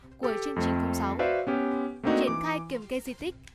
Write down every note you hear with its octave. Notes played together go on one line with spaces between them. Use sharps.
G4 A4
F2 A3 C4
F#4 B4 C5 D5 E5 F5
B3 C#4 G4
A3 A#3 C4 D4 D#4 F#4
E3 D6